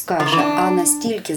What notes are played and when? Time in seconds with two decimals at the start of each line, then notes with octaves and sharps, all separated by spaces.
0.20 F3
0.26 D#3
0.32 E3
0.39 D4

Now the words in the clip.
каже, а настільки